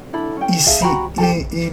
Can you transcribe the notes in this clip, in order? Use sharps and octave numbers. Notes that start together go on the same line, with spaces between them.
D4 E4 A4 B5
C#4 G5
G#4 E5 F5 A5
F#4 G5 A#5 B5
G4 A4 A5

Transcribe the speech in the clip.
y sí, y,